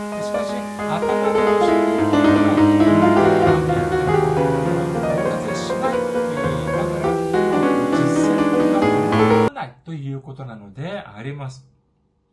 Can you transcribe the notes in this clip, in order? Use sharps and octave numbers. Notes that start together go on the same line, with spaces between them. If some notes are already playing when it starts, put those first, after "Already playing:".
Already playing: G#3
D#5
G#3
D5
G#3
G#3 G#4
A#4
G#3
A4
G#3 A4
G#4
F4
G#3 E4
G#2
D4
G#2 D#4
D4
G#2 D#4
E4
G#3
F4
E3 G4
F#4
F4
D#2 F#4
F4
D#2
F#4
D#2 G#4
G4
C#3 B4
F3
A#3
D#5
D5
C#5
A#3 C5
C#5
F3
C5
A#3 C5
B4
A#3 B4
C#5
D#2 C5
C#5
F3 C5
E3 G4
G#3 F#4
D4
B3 C#4
E3 D4
D#4
G#3
D4
B3
D#4
A2 G#4
A2
A4
A#4